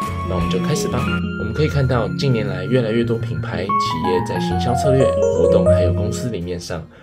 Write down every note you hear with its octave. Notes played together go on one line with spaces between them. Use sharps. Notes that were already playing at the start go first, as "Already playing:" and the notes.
Already playing: C#6
F2
F3
F3
F3
G#3
F2
D#6
F3 F6
G#3
F2
F2
D#2
C#3
F3
G#3
C#3
C#3
G#3
G#3
A#2
A#2
A#2
G#3
G#3 C#6
A#2 B5
G#3 G#5
A#5
A#2
F3 G#5
F2 F#5
F2 F5
F2 D#5
F2 C#5
G#3
A#4
F2 B4
C#5
F3
F#2 D#5
F3
G#3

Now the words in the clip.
那我们就开始吧。我们可以看到，近年来越来越多品牌企业在行销策略、活动还有公司理念上，